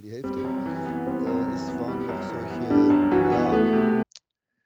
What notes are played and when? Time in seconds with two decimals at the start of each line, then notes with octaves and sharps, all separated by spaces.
0.24 G3 C4
0.45 F#2
0.66 E3
0.85 B3
1.07 G3 C4
1.27 F#2
1.47 E3
1.68 B3
1.88 G3
2.09 F#2
2.29 E3
2.50 B3
2.70 G3 D4
2.90 F#2
3.11 E3 F#4
3.32 B3
3.52 A3 B3
3.73 C3